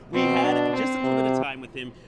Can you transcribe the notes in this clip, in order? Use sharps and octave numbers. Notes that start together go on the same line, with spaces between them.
B2 C4
D4
C4
C3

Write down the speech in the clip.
We had just a little bit of time with him.